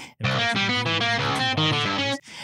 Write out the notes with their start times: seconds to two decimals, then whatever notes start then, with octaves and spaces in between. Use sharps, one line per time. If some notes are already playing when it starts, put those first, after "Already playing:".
0.24 C2
0.38 A#3
0.56 G3
0.69 B3
0.86 E3
1.01 A#3
1.18 C#2
1.39 C4
1.58 D#3
1.73 D3
1.85 G2
1.98 C#4